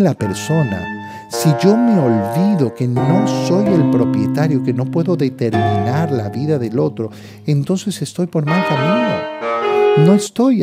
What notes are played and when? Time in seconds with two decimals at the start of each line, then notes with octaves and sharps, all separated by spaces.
0.20 G#2 A5
1.33 A#2
2.96 C3 D#3 C4 F#5
3.66 C3 E4
5.53 G#2 F4
8.46 G2 D#3 G3 D#4 D#5
8.75 A3 D#4
9.41 A#2
9.62 F#4 G#4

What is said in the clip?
la persona, si yo me olvido que no soy el propietario, que no puedo determinar la vida del otro, entonces estoy por mal camino no estoy